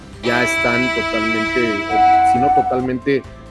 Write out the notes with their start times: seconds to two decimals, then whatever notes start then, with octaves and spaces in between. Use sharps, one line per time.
0.24 E4
1.90 F#5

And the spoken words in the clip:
ya están totalmente, o si no totalmente,